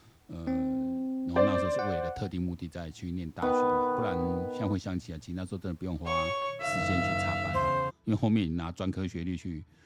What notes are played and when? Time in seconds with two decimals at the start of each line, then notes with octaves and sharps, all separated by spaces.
0.47 C4
1.36 C5 D5
1.79 F#5
3.42 D#3 B3 B4
6.06 C#5 C#6
6.61 F#1 D#3 E5 F5
7.54 E2 C#3 C5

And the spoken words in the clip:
呃，然后那时候是为了一个特定目的再去念大学嘛，不然像会想起来，其实那时候真的不用花时间去插班哦，因为后面你拿专科学历去